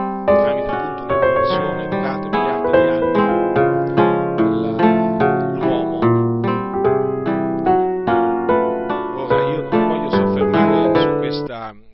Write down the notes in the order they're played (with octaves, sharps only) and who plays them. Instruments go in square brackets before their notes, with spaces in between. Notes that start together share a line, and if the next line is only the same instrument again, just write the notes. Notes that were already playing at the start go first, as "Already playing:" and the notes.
Already playing: [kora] G3 C4
[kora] G#3 [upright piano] D5
[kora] C#4 F#4
[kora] C3 [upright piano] C#5
[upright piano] C5
C#5
[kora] D#3 F#3
G3
B3 E4 G#4
[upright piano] B4
[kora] E3 [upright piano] C5
[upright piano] B4
[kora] G#3 C4
[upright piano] F4
[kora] C#3 [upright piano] F4
[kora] F3 G#3 C#4
A2
F3 A3
[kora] C#3 [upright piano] F#4
[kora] E3 G3
A#2
G3 C4
[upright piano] G4
[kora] C3 [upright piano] G#4
[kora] E3 G3
[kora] F#3 [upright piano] F#4
[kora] A#3 C#4 F#4 [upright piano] F4
[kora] A3 [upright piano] B4
[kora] D4 F#4
[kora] C#3 [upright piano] B4
[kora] F3 A3 D4
[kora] G2 [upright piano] B4
[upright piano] G#4
[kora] E3 G#3
[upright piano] A4
C5
[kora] D3 [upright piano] B4